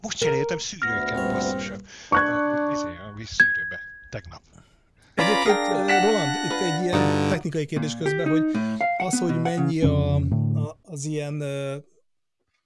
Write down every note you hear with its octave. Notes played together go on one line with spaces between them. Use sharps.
A#4
D2 B3 F6 A#6
A#1 G2 C4 C#5
D4 C#6 F#6 G#6
G#6
C#4 F4 B4 D5 A#5 B5 D6
D4 G#4 A#4 F5 G5 A#6
F#5 F#6 A#6 B6 E7
F4 B4
G2 D3 D#4 F4 F#4
A#2
G4
D#4
A2
F5
F#5
B3
B2
F#5
C#3
F2 C#3 C#4
A2 D3